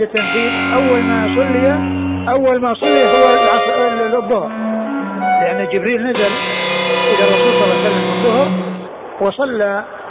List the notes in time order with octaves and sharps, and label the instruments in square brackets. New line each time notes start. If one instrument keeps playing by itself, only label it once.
[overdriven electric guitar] F#2 F5
[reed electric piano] G#4 C5 D5 [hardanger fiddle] D#5 D6 [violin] F5
[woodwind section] A3
C#4
G3
F#5
B4
[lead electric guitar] F#3 C5 [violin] B4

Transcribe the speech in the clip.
التنفيذ أول ما صلي أول ما صلي هو العصر الظهر. لأن جبريل نزل إلى الرسول صلى الله عليه وسلم في الظهر وصلى